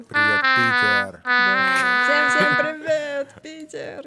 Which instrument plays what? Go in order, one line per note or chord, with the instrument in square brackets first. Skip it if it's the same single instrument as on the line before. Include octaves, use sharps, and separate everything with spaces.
[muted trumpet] D4
C4
B3
B3
C4
B3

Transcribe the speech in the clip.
О, Привет, Питер. Да. Всем-всем привет, Питер!